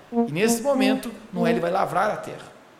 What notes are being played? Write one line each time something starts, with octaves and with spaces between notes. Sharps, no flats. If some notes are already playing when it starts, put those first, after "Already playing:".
A#3
A#3
C4
A#3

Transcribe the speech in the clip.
E nesse momento, Noé ele vai lavrar a terra.